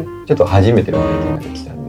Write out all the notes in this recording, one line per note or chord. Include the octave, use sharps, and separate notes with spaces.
E2 D#3 E3 G#3 D#4 C#5